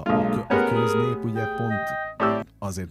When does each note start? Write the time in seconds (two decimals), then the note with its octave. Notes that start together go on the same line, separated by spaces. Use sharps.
0.06 B1 F#3 G#3 A#3 D4 F4 A4
0.50 G#3 A3 B3 C#4 G4 A#4 F#5
0.73 G#4
1.35 G#4 G5
1.70 D#5
2.20 A2 C4 G4 D5 E6